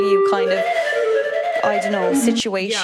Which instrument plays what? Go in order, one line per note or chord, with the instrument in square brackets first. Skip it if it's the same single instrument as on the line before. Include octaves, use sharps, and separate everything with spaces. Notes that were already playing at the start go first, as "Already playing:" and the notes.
Already playing: [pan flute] G4
A#4
C#5
E5
F5
E5
D5
A#4
A4
C#5
D5
E5
F5
E5
C#5
F5
E5
D5
A#4
C#4
A#3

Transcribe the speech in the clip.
you kind of. I don't know situation.